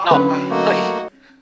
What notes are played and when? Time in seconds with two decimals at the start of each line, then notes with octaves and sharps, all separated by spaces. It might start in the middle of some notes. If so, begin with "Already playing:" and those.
0.11 D3 F#3 C#4 B4
0.50 A3 A#3 D#4 F#4